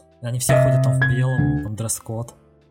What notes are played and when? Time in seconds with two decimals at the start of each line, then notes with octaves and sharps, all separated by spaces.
0.49 C3 D#5 E5
1.02 G#6
1.38 D2